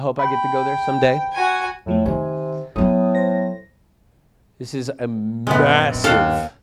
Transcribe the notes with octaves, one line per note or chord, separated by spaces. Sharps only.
G5 B5
F#4 G#5
F2 A2 F3 A3
C3 D#3 G#5
A2 F#3 B3 D#6
C5 A#6
A#1 F#2 G#3 B3
D#2 A4 F5 F#5